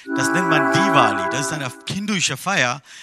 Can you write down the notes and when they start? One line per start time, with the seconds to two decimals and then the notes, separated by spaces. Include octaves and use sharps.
0.05 C#4 E4 G4 F#6